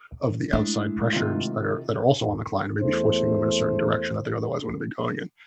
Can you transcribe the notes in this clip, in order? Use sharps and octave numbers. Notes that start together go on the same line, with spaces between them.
G#3 A3 D4 E4
C3 D#3 F4
E2 A3 C5